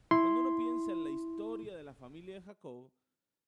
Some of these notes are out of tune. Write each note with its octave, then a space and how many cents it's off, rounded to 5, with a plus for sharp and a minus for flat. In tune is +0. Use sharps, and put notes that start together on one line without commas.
E4 +0 C6 +0